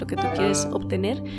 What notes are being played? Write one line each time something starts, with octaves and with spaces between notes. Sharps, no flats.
G4
B3
E3
D3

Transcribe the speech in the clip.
lo que tú quieres obtener